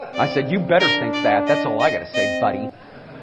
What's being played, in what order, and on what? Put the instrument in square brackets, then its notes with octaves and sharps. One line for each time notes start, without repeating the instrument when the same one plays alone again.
[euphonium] C4 [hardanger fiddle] D5
[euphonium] D4 [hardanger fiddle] A#4
[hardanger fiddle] D5
D#5
D#5
[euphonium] C4 [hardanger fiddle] D#5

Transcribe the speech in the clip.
I said, You better think that. That's all I got to say, buddy.